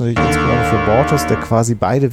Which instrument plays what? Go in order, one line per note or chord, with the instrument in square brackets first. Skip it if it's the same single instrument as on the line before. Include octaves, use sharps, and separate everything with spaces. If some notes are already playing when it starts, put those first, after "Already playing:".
[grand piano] D#2 D3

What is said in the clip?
natürlich insbesondere für Bortus, der quasi beide